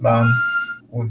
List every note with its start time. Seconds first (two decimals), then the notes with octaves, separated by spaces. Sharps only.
0.06 G5
0.14 C#6
0.21 F6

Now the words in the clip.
man would